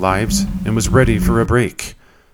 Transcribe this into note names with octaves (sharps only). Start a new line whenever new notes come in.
F#3
G3
F#3
F3
F#3
F3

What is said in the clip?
lives and was ready for a break.